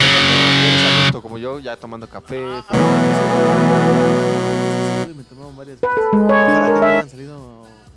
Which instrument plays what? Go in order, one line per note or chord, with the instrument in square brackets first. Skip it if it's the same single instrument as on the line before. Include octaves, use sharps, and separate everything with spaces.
[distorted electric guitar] C#3 F#3
[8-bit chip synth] B2 F#3 [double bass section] E3 A3 B3
[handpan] B4
A4
G#3
C#5
D4
A#4
E5